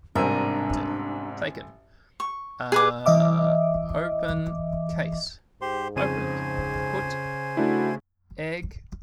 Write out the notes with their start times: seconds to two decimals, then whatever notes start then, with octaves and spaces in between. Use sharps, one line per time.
0.15 A1 G#2 C3 G3 D4 A#4 G#5 E6
2.20 C#6
2.72 G#4 B4 D6
3.06 E3 D#5 E5 D6
5.61 G#2 G4 C5 C6
5.96 F2 C#3 C5 G#5 D#7
7.57 A3 D4 E4 F#4